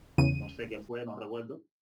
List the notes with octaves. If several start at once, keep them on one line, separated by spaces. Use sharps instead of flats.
E2 C#3 D#7